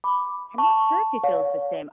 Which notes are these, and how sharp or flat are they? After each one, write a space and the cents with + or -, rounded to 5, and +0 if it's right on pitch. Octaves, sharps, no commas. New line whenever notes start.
B5 +5 D6 +0
A5 +0 C#6 +0
C#5 +40 F5 +35